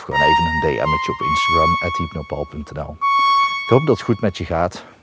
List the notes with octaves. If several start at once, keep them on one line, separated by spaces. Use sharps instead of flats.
A#5
C6
C#6
C#6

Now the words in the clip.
gewoon even een DM'tje op Instagram, hypnopal.nl. Ik hoop dat het goed met je gaat.